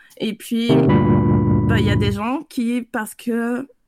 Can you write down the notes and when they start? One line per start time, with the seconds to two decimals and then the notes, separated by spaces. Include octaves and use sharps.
0.69 C3 D#3
0.86 D2 G2 A#2 B5